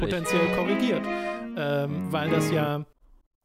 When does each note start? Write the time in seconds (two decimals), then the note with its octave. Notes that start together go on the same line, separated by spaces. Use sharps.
0.21 F#3 G#4 B4 D#5
0.62 G#3 C4 E4
0.99 F4 D#5
1.33 A#3
1.85 F#2
2.25 A#2 D#3 G#3 G#4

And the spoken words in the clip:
potenziell korrigiert. Ähm, weil das ja